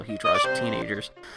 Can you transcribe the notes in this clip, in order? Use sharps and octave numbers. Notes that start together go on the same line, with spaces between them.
D#5
D5
C3 G3 C4 C5